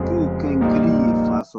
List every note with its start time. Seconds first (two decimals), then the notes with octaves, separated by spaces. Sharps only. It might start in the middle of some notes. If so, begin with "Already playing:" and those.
Already playing: F1 F2 C#3 F3 G#3
0.61 A#1 A#2 G3 A#3 D#4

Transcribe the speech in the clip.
que quem crie faça